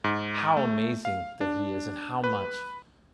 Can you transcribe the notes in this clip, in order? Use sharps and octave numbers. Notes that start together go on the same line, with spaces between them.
G#2
A3
F5
D4
B4